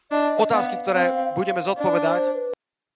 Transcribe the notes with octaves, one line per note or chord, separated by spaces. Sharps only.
D4 D#5
B3 F5
C4
D4 D5
C5
B4